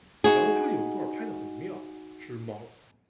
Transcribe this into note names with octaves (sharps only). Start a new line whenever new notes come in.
D#4 F#4 G#4